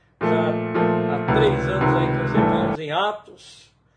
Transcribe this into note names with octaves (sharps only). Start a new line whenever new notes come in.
A#2 F3 A3
A#2 F3 A3
C#2 C3 D#3
C#2 C3 D#3
G#1 G2 E3 A3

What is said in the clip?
já há três anos aí com os irmãos em Atos